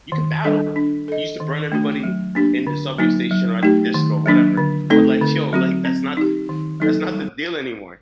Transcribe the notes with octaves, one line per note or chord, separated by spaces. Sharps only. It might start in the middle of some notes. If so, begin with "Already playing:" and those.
D#3
G3 D4 A4 D#5
D4
A4 D#5
D#3
A3 D4 F#4
F#3
A#3 D4 G4
D3
F#3 A#3 D#4
F#3
A3 D#4 G4
D#3
F#3 A#3 D4
D3
A3 C4 D#4 A4
D3
F#3 C4 F#4
C4
D#4 G4
D#3
F#3 A#3 D#4 A4
G3